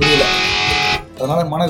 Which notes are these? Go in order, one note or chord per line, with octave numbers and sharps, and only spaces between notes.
F#4 G#4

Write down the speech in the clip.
புரியல. அதனால் மன